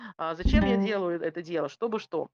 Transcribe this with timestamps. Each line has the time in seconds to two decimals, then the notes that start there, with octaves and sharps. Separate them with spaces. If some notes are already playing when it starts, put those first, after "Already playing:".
0.45 C4
0.53 A3
0.61 G3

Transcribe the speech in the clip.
а зачем я делаю это дело, чтобы что.